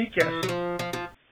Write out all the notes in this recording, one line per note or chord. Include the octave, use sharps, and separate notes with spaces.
E3
F#3
F3
F3
F3